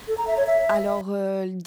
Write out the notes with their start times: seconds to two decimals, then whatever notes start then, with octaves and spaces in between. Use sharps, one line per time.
0.08 A4
0.18 A#5
0.27 E5
0.37 C#5
0.47 E5